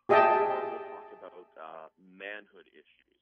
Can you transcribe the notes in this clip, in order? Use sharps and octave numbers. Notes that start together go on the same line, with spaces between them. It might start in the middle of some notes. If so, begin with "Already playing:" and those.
G4 G#4 D#5 E5 G5 A5